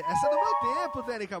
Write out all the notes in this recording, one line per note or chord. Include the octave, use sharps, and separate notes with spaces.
B5
G#5
D5
A#5
C#6